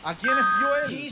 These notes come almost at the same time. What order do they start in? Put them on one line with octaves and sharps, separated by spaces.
G6 D#6 G#6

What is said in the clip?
¿A quienes vio He él?